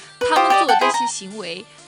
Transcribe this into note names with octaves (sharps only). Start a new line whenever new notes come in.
B4
F4 G4 C5 D#6
G4 D5 D#5
F#5 G5 A5
E4 G#4 C5
A#5